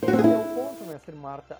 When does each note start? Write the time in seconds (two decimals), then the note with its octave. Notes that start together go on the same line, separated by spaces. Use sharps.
0.03 C5
0.08 F#4
0.13 C4
0.19 G#4
0.24 E4